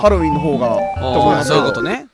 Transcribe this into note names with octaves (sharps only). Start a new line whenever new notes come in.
D2
A5
F3
A#3
D5
G5
F2
G#5
F#6
C5
F6
F4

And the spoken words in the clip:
ハロウィンの方が、と思いますけどそういうことね。